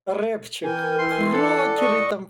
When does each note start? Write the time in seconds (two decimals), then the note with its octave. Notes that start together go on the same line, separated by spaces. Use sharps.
0.63 E3 A#4 G5 G#5
0.99 E4 C6
1.33 A4 D5 F#5
1.76 D5 D#5 C#6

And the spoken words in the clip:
рэпчик, рокеры там,